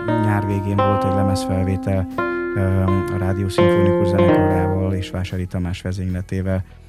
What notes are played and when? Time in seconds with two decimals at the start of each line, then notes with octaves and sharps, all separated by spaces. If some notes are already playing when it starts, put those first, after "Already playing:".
Already playing: F4
0.08 D#4
0.78 C4
2.18 F4
2.88 F4
3.58 F3
4.18 F3
4.28 D#3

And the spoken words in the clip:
nyár végén volt egy lemezfelvétel a Rádió Szimfonikus Zenekarával és Vásári Tamás vezényletével,